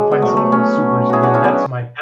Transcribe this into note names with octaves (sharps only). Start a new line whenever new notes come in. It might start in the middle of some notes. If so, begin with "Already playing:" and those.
Already playing: F#3 G#3 D4
B3
B2 F#3 A3
A3
A3 C#4
E4 F#4 G#4
D4 F#4
C#4 E4
B2 F#3 B3 D4